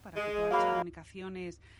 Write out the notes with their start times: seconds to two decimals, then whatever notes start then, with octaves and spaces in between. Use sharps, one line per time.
0.16 G#3
0.51 F#3 A#3 F5 B5